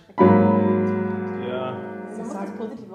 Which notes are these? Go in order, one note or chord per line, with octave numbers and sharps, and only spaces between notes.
G#2 F#3 A#3 B5